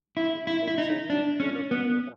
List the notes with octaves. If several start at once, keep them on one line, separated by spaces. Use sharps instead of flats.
E4
E4
E4
D#4
D4
C#4
B3